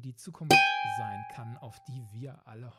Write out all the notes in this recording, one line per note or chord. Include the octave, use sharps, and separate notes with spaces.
G5 G#5